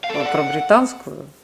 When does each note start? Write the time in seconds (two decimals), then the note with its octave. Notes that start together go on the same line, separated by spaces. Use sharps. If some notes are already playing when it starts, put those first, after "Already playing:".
0.04 F5
0.09 A4
0.15 D5
0.20 A4
0.26 F#5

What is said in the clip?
про британскую,